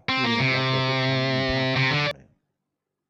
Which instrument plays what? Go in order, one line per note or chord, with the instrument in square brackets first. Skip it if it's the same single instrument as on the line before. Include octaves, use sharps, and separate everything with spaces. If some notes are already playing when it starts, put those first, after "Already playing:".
[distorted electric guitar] C4
A#3
C3
C3
D3